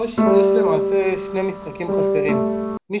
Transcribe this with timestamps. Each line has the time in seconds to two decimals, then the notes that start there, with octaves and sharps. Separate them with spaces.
0.18 A3
0.26 G3
1.88 G3
2.28 A3